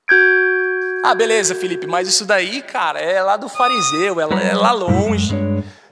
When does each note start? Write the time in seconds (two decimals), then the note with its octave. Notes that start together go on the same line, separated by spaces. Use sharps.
0.08 F#4 G6 G#6 D7
3.57 D#6
4.31 F#3 G3 F#4 B4 C#5 A#5
4.88 F#2 A#2 G3 A3 E4
5.06 F#2 G#3
5.29 G2 G#3 D4 C#5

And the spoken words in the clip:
Ah, beleza, Felipe, mas isso daí, cara, é lá do fariseu, é lá longe.